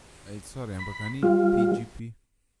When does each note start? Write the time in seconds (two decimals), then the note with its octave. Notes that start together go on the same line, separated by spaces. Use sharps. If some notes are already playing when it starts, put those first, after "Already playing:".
0.79 B5
1.23 G3 F4